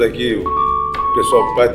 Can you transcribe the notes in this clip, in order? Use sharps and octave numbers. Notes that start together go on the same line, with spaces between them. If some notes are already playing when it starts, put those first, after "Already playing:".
C#4 F#4 A4
C#6
D6
C#6
B5
A5